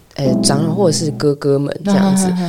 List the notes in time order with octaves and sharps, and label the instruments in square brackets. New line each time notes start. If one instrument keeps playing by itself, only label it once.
[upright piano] B1 B2 G#3 C4 E4